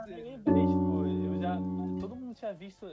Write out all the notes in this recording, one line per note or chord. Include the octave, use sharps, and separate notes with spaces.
F#2 F#3 D4